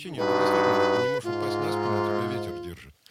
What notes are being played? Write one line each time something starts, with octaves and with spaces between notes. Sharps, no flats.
G2 D#4 F#4 B4
G#2 F4